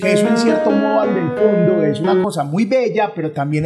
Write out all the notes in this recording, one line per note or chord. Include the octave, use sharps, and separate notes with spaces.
G#3
A#3
D#4
C#4
B3
G#3
F#3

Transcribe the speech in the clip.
Que eso en cierto modo en el fondo es una cosa muy bella, pero también